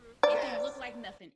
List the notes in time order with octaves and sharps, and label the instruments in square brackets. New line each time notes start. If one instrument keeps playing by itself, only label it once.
[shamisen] D5